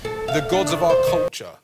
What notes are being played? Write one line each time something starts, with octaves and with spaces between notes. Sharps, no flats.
A4
F5
D4
D#3
C5
D#3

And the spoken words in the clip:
the gods of our culture,